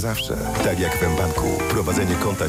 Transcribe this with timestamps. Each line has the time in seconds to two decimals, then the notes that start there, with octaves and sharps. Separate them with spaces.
0.11 C3
0.44 C3 A4 F#5 G5
0.85 A#4 F#5 G#5 B5 A6
1.43 G#5 C7
1.90 G#3 A3 B3 C4